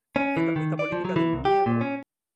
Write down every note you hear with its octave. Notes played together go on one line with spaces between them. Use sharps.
C#4
E3
D#3
D5
F3
F#3
E3
C2
G4
A#2
C#4